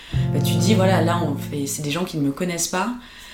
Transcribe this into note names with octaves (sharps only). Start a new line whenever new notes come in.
A2 C3 F3 C4